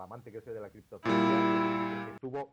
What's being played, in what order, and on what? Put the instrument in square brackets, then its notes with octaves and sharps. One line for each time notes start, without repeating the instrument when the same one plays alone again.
[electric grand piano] A#2 G3 [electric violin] E4